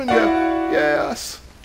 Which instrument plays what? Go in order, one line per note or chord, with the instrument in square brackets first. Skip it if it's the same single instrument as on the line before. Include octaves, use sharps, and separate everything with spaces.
[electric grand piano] E4 F#4 D5 F5 F#5